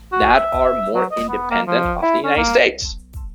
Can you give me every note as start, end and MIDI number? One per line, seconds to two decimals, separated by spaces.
0.12 0.30 66
0.34 0.89 76
0.94 1.05 54
1.11 1.24 75
1.29 1.48 59
1.50 1.61 58
1.67 1.94 53
2.03 2.18 64
2.24 2.36 61
2.37 2.55 58